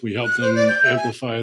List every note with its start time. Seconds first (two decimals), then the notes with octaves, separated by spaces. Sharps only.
0.24 F#6
0.41 C5
0.56 D5
0.68 G6
0.84 E5
0.96 G#5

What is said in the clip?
We help them amplify